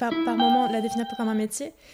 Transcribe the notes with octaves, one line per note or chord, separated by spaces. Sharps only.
E4
G5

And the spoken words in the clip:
par, moment, la définir comme un métier.